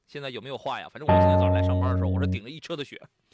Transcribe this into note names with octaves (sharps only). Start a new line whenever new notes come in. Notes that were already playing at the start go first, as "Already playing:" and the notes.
F#2 F#3 D#5 A5